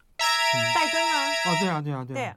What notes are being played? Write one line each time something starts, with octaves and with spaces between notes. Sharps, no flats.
E5 A#5 G#6 D7